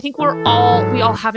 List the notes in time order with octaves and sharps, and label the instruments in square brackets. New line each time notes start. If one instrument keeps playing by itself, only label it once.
[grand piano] E3 [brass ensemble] A4
[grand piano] G#2
F#3